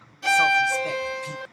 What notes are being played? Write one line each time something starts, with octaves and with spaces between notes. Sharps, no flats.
G5
C5